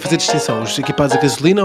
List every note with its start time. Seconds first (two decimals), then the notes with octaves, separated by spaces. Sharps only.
0.05 F#3
0.28 A#3 G#4 C#5 F5 A5
0.48 F#4 C5 D5
0.62 G#3
0.83 G#4 F#5
1.10 A4 A#4 F5 G5 G#5